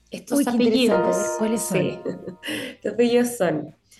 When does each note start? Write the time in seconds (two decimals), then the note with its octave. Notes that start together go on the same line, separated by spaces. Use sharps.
0.91 F4 A#4 D#5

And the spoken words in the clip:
Estos apellidos. ¿Cuáles son? Sí. Estos apellidos son